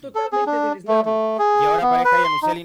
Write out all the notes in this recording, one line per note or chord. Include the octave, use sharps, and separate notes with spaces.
A4
G#4
D4
A3
A3
G#4
B3
B4
C6
D#4